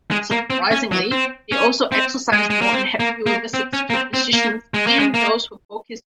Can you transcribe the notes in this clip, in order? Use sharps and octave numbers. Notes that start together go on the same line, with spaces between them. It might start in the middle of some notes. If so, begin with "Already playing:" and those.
G#3
A#3
C4
C#4
F#3
C4
C#4
C4
G#3
G#3
A#3
C4
A#3
A#3
C4
C#4
A#3
C4
C4
A#3
G#3
A#3
G#3
A#3